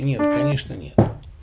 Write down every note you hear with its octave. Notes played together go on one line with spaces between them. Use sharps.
D4